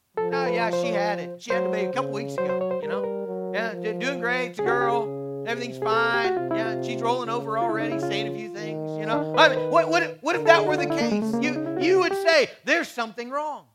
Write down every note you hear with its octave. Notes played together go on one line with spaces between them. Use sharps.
F3 A4
A4
B4
C5
C5
C#5
C5
F#3 C5
C#3
F#3 C5
C5
C#5
C5
G3 A#4
B4
A#4
F#3
F3
C#3 G#4
F#4
G4
G4
G#4
C#3
C3
G#4
A4
G4
F#4
C3 F4
E4
F4
C#3
F4
C#3 E4
D#4
E4
F4
D#3
D4
B4
C5
B4
D3 A#4
A4
G#4
F#4
F4
E4
A#3
G#3
C#3 A3
A#3
B3
D#4
E4
F#4
F4
F#4
G4